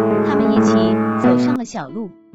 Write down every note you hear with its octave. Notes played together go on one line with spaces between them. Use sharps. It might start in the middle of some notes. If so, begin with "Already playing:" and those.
Already playing: A2 G#3 A3
G#3
G#3
A3
G#3
A2 A3
A2 A3
B2 B3